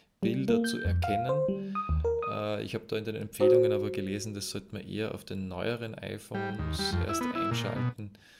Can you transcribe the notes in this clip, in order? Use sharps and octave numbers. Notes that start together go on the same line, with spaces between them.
G3
A#3
G6
F2
F5
C5
G3
D#6
D#2
A#4
D#6
F#4 C5
G3
D#2
G3
F2
E4
B3
E4
A#2
B2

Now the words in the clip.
Bilder zu erkennen. Ich habe da in den Empfehlungen aber gelesen, das sollte man eher auf den neueren iPhones erst einschalten,